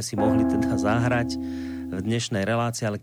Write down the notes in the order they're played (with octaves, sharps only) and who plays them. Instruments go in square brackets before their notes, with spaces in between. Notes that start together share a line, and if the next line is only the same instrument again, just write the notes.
[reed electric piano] E2 C4 E4 F4 G#5